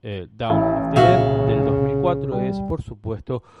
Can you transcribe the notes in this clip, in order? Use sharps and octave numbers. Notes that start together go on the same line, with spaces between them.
A1 E4
C2 A#2 C#3 B3 F#4 E5 F5
G3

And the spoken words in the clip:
Eh, Down of the Dead del 2004 es, por supuesto,